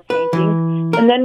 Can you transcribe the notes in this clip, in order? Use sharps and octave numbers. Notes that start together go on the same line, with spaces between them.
B4
E3
A#4